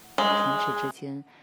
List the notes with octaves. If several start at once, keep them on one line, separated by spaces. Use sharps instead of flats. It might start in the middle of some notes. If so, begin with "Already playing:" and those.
G#3